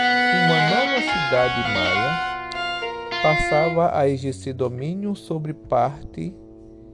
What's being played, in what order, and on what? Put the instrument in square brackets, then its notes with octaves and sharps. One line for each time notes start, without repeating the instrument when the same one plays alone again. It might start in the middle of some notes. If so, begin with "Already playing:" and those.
Already playing: [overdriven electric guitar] B3 [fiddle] F#5
[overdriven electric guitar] B3
G#3
A#3
B3
C#4
D#4
[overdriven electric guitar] F4 [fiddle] G#5
[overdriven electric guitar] C#4 [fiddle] F#5
[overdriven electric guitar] B3 [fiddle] F5
[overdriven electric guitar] D#4
F#4
[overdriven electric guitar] F4 [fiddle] F#5
[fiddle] F5
A#4
[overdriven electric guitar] F4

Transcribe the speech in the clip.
uma nova cidade maia passava a exercer domínio sobre parte